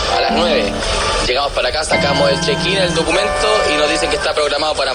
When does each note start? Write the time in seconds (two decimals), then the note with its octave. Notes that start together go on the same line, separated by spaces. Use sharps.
0.09 F4 B4 F5 G5
0.28 F#3 A3
0.49 D4 D5 D#5
1.92 F#2 D#3 F3 G6 C7
3.11 C5 D5 F#5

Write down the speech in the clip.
a las 9. Llegamos para acá, sacamos el check-in, el documento y nos dicen que está programado para